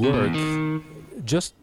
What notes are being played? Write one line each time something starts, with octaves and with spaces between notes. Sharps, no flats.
C3
B2
E2
D#3